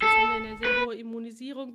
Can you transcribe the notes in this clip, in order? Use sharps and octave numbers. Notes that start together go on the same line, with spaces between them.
A4
B4